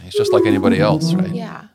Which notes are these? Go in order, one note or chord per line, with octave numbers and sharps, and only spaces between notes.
G#4
F#4
E4
C#4
A#3
D#3
D#3
E3
F#3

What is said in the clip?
He's just like anybody else, right? Yeah.